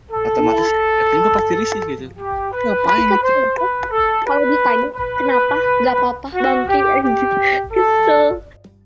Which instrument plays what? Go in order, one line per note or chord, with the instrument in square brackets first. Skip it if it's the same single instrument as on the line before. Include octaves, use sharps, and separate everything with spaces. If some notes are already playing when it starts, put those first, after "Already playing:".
[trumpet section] A4
G4
B4
B4
C5
B4
A4
B4
B4
F#4
G4
G4
A4